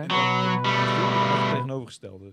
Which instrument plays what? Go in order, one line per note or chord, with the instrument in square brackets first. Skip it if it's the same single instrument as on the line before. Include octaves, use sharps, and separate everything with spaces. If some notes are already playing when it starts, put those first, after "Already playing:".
[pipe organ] B2 B4 [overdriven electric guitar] F#3
[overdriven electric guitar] G3 A3